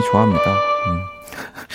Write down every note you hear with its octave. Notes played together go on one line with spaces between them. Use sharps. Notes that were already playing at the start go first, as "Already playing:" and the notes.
Already playing: B4
D5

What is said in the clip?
좋아합니다. 음.